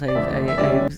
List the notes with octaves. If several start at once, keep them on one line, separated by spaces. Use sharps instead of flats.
D5
F2 D3 A3 E5
E5
D3 G3 C#4 D5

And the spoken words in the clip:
I, I, I